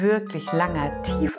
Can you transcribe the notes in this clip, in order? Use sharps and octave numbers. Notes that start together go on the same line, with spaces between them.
G3
D#6 B6
D5 F#5 B5 D6 F6 A#6
G#1 F2 A3 C5
A#4 B4 G#5
D2 F#3 A4 B4 F#5 E6